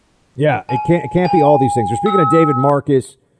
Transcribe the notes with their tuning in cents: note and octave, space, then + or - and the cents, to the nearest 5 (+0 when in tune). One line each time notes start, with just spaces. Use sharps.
G#5 +30
G#5 -35
E6 -40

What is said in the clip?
Yeah, it can't it can't be all these things. We're speaking of David Marcus,